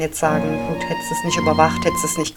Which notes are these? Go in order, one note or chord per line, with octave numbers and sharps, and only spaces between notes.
A#2 F3 A#3 C#4 G#5
A#5
F#2 F3 A#3 C6
C6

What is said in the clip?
jetzt sagen, gut, hättest du es nicht überwacht, hättest du es nicht